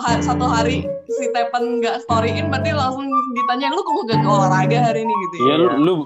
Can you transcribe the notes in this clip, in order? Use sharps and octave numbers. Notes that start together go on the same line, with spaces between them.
F2 D3 G3 D4
D5
C#5
A#4
C#5
A#4
C#5
A#4
G2 D3 A3 E4
E5
D6
C#6
A#5
A5
D3 G3 A#3 A5
D5
C#5
C#5
D5
A#5
C#6
D6
C#6